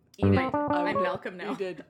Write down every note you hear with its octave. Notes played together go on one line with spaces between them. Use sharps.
G2
C4
D4
D4
C#5